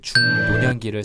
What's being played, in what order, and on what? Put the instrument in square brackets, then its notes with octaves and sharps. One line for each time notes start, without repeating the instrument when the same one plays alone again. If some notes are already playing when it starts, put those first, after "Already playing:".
[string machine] A2 E3 A3 D4 [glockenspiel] G6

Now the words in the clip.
중노년기를